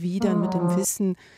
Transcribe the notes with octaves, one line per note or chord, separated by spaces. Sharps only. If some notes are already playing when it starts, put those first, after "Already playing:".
A#3
G#3
F#3
F3